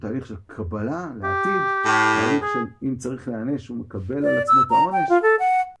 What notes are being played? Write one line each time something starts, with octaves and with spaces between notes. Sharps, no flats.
G4
A2
G#4
D5
E6
A#5
G5
F4
A4
F#5